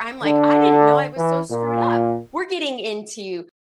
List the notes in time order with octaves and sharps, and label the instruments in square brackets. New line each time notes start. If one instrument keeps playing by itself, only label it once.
[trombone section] D3
E3
A#2